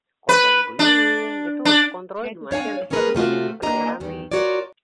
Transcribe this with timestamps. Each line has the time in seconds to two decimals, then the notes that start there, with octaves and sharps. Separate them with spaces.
0.29 B4
0.79 D4
1.65 D4
2.51 D4 C#5 F5 G#5
2.90 A#3 C#4 F4 G#4 A#4 B4
3.15 C3 A3 F4 F#4
3.62 D#2 C3 A#3 D4 D#5 A#5
4.00 E2 D#3
4.32 F4 F#4 A#4 C#5 D5